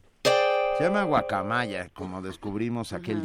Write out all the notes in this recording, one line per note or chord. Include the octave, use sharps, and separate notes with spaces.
G#4 C5 D5 G5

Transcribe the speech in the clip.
se llama guacamaya, como descubrimos aquel Ajá.